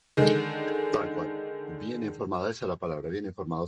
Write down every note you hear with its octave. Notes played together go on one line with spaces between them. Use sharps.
D3 D#3 G#3